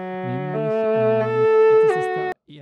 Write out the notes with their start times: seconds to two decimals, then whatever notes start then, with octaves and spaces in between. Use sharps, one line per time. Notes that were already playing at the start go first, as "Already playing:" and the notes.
Already playing: F#3
0.54 A3
1.21 A4
1.89 F#4